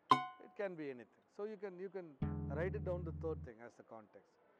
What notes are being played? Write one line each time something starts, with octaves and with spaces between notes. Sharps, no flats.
F#5 C6
E2 D3 G#3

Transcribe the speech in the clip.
it can be anything. So you can you can write it down the third thing as the context.